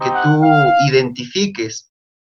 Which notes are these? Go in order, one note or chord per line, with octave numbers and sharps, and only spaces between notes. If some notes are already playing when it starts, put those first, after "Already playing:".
Already playing: C4 D#4 G4
F#5
F5